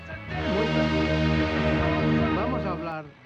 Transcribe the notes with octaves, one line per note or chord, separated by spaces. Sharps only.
D#2 D#4